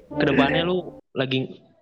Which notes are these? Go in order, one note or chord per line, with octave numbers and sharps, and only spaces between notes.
D#2 D3 D4
C4